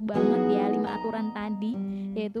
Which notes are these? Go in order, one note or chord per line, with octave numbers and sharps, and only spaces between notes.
E3 F#3 B3 D#4 F#4 G#4
D#5 A#5
G3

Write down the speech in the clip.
banget ya lima aturan tadi yaitu